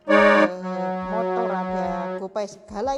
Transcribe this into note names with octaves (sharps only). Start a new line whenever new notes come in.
G#3 D#4 C#5 D5
F#3